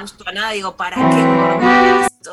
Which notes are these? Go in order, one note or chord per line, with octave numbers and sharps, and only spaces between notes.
E3 F#3 C4
B3 F#4 G4